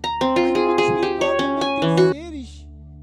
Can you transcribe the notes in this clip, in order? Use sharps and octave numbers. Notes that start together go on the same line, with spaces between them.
A#5
C4
F4
G#4
G#4
G4
C#5
C#4
G#5
E3
F#4